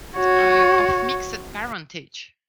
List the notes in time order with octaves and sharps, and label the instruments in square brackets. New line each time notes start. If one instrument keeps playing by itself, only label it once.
[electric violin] F#4 C#5